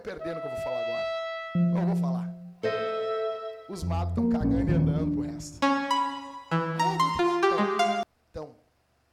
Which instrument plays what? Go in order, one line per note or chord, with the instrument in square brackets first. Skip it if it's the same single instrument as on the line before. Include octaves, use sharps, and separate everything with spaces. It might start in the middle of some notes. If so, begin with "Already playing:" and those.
[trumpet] E5
[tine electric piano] F3
[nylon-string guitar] A4 C5 D#5 [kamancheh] E5
[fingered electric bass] F2
A#3
A#1 G#2 C#4
D#1 D#3 F3
D4
[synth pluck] C#4
B5
E3
A#5
C6
F4
G4
G#3
F5